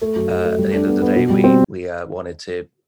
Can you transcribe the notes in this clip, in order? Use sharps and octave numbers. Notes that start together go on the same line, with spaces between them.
A3
F#2
A3
A3
G3
D4
B3
B3
B2
G3
C4